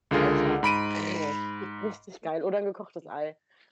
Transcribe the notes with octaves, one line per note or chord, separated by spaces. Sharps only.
C#2 D3 F4 G#4 A#4
G#2 B5 D7 D#7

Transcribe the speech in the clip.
Alter, richtig geil. Oder ein gekochtes Ei.